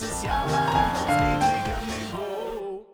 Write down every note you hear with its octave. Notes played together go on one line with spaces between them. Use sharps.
F2
G#5
C3 D#3
G#5
A#5
F2 G#5
D3 F5
G#2 G5